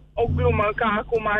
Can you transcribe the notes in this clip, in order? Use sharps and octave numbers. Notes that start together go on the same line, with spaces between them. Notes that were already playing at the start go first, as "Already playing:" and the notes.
F2 D3 B3